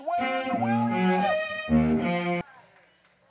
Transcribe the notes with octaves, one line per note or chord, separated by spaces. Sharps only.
C4
A#2
F#3
D#5
D#2
F3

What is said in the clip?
way in the wilderness.